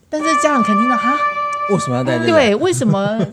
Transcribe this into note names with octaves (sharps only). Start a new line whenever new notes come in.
D5
E4